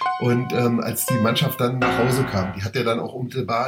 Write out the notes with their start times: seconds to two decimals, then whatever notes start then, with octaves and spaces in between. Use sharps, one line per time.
0.01 F#5 C6
1.08 C5
1.82 A#1 C4 F#4 F6 E7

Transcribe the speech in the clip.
und ähm, als die Mannschaft dann nach Hause kam, die hat ja dann auch unmittelbar